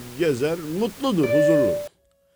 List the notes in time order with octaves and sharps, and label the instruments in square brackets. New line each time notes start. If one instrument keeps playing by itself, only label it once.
[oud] D5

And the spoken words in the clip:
gezer, mutludur, huzurlu.